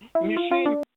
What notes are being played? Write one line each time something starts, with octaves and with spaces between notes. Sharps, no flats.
E4
F4
F4
D4